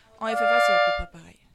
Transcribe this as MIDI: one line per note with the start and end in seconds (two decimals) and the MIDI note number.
0.29 1.00 74
0.29 1.00 77